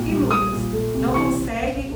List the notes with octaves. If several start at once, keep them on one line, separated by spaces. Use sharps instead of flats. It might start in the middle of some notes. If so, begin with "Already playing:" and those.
Already playing: A#2
G3
G3 D#6
A#2
A3
C3
E3 C#6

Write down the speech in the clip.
e lutam. Não conseguem